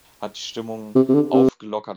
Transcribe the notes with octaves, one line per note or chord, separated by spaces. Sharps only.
C3
C3
D3
C3